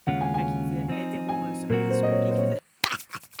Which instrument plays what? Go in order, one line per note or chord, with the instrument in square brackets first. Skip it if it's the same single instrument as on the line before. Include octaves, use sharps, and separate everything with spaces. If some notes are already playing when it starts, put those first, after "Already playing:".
[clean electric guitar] D#2 C#3 G#3 C#4 F4 [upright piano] F#5
[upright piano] G#5
G#5
[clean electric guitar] F3 C4 D#4
[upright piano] G#5
[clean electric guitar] A#2 F#3 C4 F#4 [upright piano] A#4
[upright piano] C5
D#5
C#5
C5
C#5